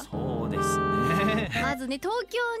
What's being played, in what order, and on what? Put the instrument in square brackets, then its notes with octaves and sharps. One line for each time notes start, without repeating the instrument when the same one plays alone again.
[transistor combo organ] E2 D3 G#3
[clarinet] G4
[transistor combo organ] D#2 A#3 [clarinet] F5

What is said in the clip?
そうですね。まずね東京